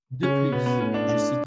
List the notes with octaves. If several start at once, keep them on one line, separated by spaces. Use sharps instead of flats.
C#3 C#4
B2 B3
B3
A2 C#4
D4
D4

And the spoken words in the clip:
De plus, je cite